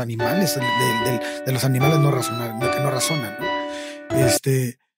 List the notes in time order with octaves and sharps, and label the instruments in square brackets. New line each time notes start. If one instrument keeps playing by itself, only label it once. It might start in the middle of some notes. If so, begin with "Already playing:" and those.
[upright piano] D4 F#4 [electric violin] A5
[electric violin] B5
[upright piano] D4 F#4
[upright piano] E4 G4 [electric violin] D6
[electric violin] E6
[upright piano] D4 F#4 [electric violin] D6
[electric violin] C#6
[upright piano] D4 F#4 [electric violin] B5
[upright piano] E4
D4 F#4